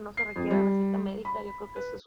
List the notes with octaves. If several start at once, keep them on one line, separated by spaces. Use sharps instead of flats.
C7
F2
G3
B5
B4